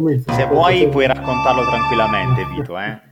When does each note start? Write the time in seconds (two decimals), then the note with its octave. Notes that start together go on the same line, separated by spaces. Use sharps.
0.29 C#2
1.23 A5 D6